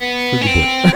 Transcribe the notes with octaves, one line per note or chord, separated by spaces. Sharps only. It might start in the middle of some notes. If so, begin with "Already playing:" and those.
Already playing: B3
C#4
C4